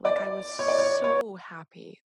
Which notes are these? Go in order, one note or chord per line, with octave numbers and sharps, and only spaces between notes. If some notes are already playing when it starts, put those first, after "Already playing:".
D5
C#5
D5
C#5
C#5